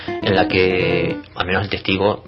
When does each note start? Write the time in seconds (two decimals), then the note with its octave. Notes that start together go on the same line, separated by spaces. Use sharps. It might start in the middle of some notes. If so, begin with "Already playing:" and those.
0.08 F4
0.22 E4
0.36 D#4
0.49 D2 D4
0.70 F4
0.80 C3 E3
0.90 F4
1.10 D4